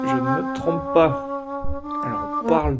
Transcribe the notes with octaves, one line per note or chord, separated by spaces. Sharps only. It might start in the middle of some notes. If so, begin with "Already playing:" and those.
Already playing: C4
C#4
D4
A#3